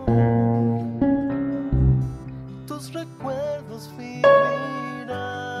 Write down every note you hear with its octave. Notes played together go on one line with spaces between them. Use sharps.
A#2
C#4
C2
C#5